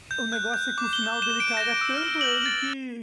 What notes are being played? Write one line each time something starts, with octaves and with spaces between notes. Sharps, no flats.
G6
F#6
G6
D6
G7
E7
D7
A#6
E6
F6
F#7
A6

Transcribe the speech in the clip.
o negócio é que o final dele caga tanto ele que.